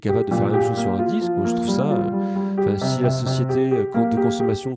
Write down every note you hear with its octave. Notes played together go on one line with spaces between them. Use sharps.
G4
A#2
G4
A#3
F4
F3
A#3
G3
F4
G3
G3
G4
C3
C3
C3
G4
G4
A#3
G4
G4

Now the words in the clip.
capable de faire la même chose sur un disque. Moi, je trouve ça. si la société de consommation,